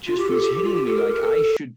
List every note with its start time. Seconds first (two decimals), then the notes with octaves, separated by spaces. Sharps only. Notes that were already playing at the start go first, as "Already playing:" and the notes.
0.07 F4
0.18 G4
0.30 A4
0.41 G4
0.64 F4
0.73 G4
0.86 A4
0.96 A#4
1.08 A4
1.14 A#4
1.23 A4